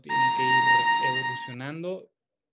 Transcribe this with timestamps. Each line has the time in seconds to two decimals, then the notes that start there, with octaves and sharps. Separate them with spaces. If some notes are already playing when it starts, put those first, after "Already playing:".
0.11 A#5